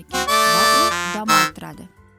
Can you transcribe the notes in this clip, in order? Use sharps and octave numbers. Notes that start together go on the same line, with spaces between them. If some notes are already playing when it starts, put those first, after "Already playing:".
C4 F#4
A3 D5 D6
F3
D#3 C5 E6